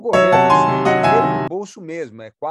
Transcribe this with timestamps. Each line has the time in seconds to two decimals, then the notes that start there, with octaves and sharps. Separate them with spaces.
0.13 F#3 C#5 E5
0.32 C3 F#5 A5
0.50 D#3 G#5 C6
0.68 C3
0.85 F#3 D#5 F#5
1.03 C3 E5 G#5
1.22 D#3